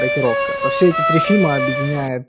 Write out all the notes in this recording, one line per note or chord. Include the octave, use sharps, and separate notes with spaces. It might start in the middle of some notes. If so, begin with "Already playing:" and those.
Already playing: D5
C#5
C#5
E5
D5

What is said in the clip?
рокировка». То все эти три фильма объединяет